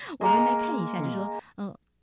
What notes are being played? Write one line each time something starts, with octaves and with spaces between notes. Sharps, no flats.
G#3 A#3 A#4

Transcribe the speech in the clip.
我们来看一下，就是说，嗯、呃，